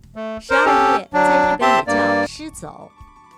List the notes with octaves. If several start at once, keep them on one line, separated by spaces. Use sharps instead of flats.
A3
A#4 C5
C#4 G4 A4
F#3 D4
C4 G4 E5 A5 C6
G2 A#3 D5